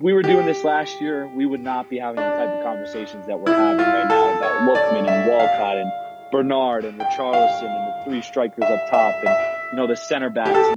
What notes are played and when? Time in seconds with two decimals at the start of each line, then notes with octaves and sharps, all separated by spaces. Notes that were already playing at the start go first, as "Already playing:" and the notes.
0.24 G4
2.17 D4
3.46 E4
3.79 F4
4.10 A4
4.43 C#5
4.75 D5
5.07 E5
5.40 F5
7.00 G5
7.33 F5
8.62 E5
8.93 E5
9.26 E5
10.46 G4
10.54 A4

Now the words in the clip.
we were doing this last year, we would not be having the type of conversations that we're having right now about Lookman and Walcott and Bernard and Richarlison and the three strikers up top and, you know, the center backs in